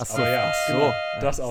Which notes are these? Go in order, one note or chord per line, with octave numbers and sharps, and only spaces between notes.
D#5 F5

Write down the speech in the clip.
Ach so, aber ja, ach so. Genau, das ja, auch.